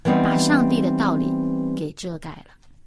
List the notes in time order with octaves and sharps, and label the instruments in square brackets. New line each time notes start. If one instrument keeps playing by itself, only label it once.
[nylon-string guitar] E3 G3 B3 C4 D#4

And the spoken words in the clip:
把上帝的道理给遮盖了。